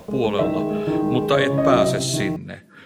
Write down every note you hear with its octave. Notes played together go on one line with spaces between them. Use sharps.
G#3
G#3
D#3 E5
G#3
G#3
D#3
G#3
G#3
C#3 C#5
C#3
D#5
F#3
D#5
C3 E5
C3
D#3